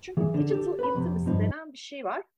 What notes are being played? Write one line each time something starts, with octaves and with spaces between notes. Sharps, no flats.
E3 G#4
D3
G4 A4
B4 B5
F2 C3
G2 F3 D#4